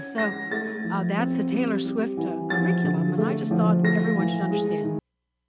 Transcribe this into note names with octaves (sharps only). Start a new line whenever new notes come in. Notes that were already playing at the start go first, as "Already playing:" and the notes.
Already playing: C#4 G#6
G#3 A#6
A3 A6
F3
C4
G3
G3
E3
F3 A6
D3
A3
F3
A3 A#6
E3
G#3
D#3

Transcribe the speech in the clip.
So, uh, that's the Taylor Swift uh, curriculum, and I just thought everyone should understand.